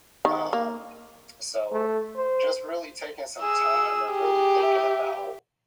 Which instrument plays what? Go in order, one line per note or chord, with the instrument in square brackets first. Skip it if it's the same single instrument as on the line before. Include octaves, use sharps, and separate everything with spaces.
[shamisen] D#3
A#3
[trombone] A3
C5
[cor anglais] G#4 [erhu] E6
[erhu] G4
[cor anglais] E5